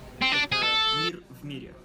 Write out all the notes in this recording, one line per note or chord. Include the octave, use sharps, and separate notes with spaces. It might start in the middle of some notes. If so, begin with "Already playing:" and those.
C4
D4
G#4
A4